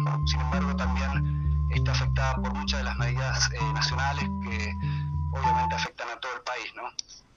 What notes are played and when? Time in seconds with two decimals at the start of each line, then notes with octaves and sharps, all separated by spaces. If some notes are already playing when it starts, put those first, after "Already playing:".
Already playing: D3 C6
0.22 D2
0.53 F#3
0.84 D2
1.15 D3
1.45 D2
1.75 C3
2.07 C2
2.37 G3
2.68 C2
2.99 C3
3.29 C2
3.60 D3 B5
3.91 E2
4.21 G3
4.52 E2
4.83 D3
5.14 E2
5.44 E3 A5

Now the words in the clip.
sin embargo también está afectada por muchas de las medidas eh, nacionales que obviamente afectan a todo el país, ¿no?